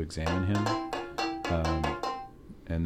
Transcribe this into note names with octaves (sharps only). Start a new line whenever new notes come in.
C#4 F4
F4
C4 E4
C#4 F4
E4 G4
C#4 F4
C4 E4
C#4 F4
C4